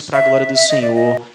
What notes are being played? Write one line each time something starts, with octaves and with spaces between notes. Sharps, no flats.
E5
E5
D#5
D5
D#5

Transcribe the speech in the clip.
para a glória do Senhor